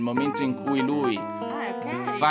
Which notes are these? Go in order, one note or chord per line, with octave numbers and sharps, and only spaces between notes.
G#2 A#4
G#4
A#4
G3
C#4 G#4
A#4
G#2
G4
E4
A#3
B3
B2
G#4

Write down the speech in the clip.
momento in cui lui ah, okay, fa